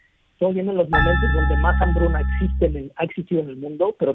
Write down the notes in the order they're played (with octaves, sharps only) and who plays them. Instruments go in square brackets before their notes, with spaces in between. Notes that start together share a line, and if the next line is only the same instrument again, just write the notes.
[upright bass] C2 G3 [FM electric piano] G#5 E6 A6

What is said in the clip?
estamos viendo los momentos donde más hambruna existe en ha existido en el mundo, pero